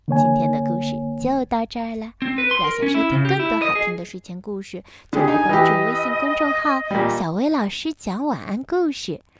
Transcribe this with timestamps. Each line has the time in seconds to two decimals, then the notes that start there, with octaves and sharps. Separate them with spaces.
0.08 D3 A#3 C#5 G#5
2.22 C4
2.38 B4
2.51 C6
2.64 A#4
2.82 C#4
2.95 E4
3.11 C#3
3.25 G4
3.39 E4
3.62 D#5
3.75 G#4
5.13 D3 G4 G#4
5.28 D#4 G#5
5.49 E3 G4 D#5
6.91 A#2 G3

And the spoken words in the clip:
今天的故事就到这儿了。要想收听更多好听的睡前故事，就来关注微信公众号“小薇老师讲晚安故事”。